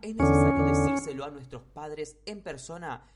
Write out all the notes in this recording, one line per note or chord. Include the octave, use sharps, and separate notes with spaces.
E2 D3 C#4
E2 D3